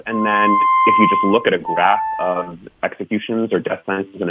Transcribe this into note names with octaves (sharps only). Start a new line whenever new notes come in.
C6
A5